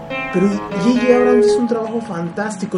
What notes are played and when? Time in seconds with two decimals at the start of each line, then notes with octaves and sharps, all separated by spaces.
0.10 C4
0.52 G#2
0.71 G3
0.96 G#3